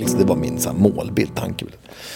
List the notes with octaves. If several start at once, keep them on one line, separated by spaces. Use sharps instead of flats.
E2 B2 F#3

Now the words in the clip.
Liksom det var min så här, målbild, tankebild.